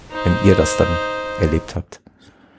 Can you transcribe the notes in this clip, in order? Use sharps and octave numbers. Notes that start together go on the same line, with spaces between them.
D#4 C5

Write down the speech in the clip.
wenn ihr das dann erlebt habt.